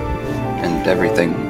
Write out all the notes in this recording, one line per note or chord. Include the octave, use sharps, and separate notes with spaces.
C3
A2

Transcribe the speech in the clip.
And everything